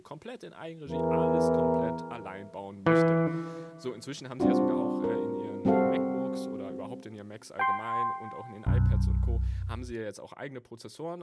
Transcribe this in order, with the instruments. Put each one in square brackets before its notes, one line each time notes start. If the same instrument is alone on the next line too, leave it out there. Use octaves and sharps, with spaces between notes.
[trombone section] E2 E3 A#4
[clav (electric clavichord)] E3
[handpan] G3 C4 D4 F4 F#4
A#4
G3 C4 F#4 A4 F5
[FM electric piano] G5 C6
B1 F#2